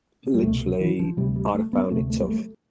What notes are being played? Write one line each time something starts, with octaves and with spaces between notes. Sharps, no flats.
G3
C2 B2 A3
E3
F3
D2 C3 G3
G3
A3
B3
D2 C3 A3
A3
G3
A3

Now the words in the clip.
literally, I'd have found it tough